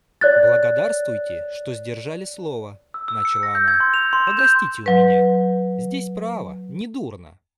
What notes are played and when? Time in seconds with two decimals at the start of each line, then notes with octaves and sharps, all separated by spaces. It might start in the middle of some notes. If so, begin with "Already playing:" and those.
0.21 C#5 D5 F#6 A6
2.94 E6
3.08 E6
3.25 C#7
3.43 A#6
3.55 G6
3.68 G#6
3.80 C6
3.94 F7
4.13 C6
4.27 E7
4.39 G6
4.86 F#3 B4